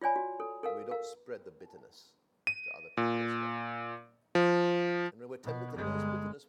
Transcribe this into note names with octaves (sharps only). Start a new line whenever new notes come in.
F4 C#5 D5 G#5 B5
F#4
A4
A4 A#4 F5
A#4 F5
D#7
A#2
F3
B2
G1 G#3